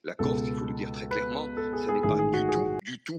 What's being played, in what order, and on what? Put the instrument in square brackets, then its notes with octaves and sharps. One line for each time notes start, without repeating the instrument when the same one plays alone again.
[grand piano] C#2 B2 A4
B4
A4
G#4
G#4
A1 G#2 D#3 G#4
G#4
F#4
G#4